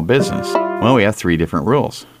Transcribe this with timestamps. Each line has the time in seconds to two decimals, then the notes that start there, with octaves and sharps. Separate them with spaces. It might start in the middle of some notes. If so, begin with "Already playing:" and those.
0.20 G3 F4
0.55 E4